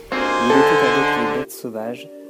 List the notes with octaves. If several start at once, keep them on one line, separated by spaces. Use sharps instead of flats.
D2 A#3 C4 D#4 C5 G#5
D3 A4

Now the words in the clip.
et il était avec les bêtes sauvages,